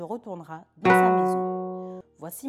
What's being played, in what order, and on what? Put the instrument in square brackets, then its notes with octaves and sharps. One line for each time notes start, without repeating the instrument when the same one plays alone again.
[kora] F#3 B4